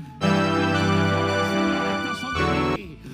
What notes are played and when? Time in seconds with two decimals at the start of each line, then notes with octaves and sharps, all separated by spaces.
0.21 G2 E3 G3 E6 G6
0.74 D6 F#6
1.27 D6 F#6
2.34 E2 D3 F#3 C#6 E6